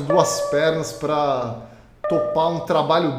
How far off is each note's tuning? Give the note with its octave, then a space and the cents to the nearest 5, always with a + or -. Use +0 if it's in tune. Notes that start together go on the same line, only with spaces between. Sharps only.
D5 -40
D5 +35